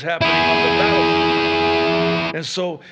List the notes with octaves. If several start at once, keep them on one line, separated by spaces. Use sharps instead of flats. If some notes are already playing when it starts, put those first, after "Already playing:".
E4 G#4